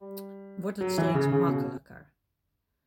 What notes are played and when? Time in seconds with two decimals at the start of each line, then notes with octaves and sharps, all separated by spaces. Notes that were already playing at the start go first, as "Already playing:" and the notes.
Already playing: G3
0.81 F#3
0.98 E3
1.14 C#3
1.32 C#3
1.48 B2